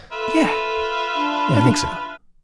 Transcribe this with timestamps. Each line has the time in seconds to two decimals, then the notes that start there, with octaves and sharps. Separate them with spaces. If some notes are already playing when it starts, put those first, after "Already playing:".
0.12 F4 A4 B4 E5
1.16 D4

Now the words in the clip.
Yeah, Yeah, I think so.